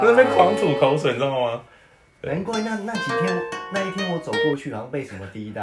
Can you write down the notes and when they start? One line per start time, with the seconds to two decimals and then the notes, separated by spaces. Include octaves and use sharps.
0.17 C#4 A4
2.53 F5
2.95 C5
3.09 A#3
3.27 A5
3.52 F#4
3.76 F#4
3.98 D#5
4.33 A#4